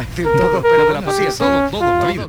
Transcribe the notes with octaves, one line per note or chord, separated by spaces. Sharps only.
A#4
A#4
G4
C#4
F4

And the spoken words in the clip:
decir todo, poco pero de la apatía, sí, sí. todo, todo, la vida.